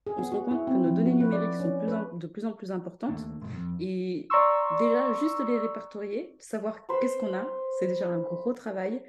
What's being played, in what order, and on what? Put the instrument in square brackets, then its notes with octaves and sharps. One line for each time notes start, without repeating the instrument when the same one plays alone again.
[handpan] G#4
B3
F#4
E4
C4
F3
F#4
B4
D5
C#4
B4
[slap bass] D#2 A3 A#3 D4
E1 G#2 B2
F2
[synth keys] D5 A#5 C6 C#6 E6
[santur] B4 C5 E6